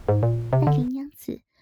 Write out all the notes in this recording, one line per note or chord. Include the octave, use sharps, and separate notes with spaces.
G#2
A#2
C3
D3